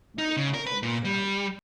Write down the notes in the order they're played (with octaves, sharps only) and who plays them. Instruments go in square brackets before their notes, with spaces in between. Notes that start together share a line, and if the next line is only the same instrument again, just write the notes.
[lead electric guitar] D#4
C#3
A#4
B4
A#2
G3